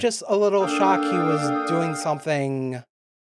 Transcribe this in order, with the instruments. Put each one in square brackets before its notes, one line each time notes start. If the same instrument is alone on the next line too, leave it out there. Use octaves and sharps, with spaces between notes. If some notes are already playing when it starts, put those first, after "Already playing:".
[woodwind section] A#3 D#6 [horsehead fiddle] D4 [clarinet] A4 [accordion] F5 G5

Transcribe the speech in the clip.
just a little shocked he was doing something